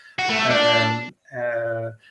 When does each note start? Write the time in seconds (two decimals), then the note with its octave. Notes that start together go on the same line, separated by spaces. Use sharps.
0.19 F#4
0.29 A3
0.40 A3
0.50 D4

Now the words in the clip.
Ja, Ehm, eh,